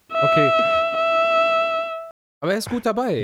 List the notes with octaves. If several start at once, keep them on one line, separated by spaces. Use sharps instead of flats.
E5
E5